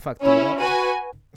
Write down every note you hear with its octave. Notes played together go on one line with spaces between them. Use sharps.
C#4 E4 C#5
F#4 B4 G#5